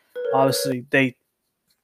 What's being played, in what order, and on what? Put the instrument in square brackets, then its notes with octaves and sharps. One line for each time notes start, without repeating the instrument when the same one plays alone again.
[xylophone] B4
[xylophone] A#4 [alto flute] C#5
[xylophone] B4 [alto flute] C#5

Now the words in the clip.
obviously they